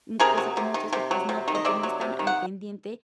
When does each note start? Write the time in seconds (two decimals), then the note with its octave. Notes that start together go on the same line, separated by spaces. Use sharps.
0.20 C3 G#4 A#4
0.38 F#3
0.57 C3
0.74 D#3
0.93 C3
1.11 F#3
1.29 C3
1.48 D#3
1.55 D#5
1.65 C3 D5 E5
1.83 F#3
2.01 C3
2.19 D#3
2.27 F#5